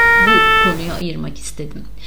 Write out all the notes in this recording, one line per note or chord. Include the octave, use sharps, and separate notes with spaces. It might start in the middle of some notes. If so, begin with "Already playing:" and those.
Already playing: A#4
A4